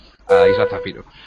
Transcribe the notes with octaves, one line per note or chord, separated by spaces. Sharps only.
B4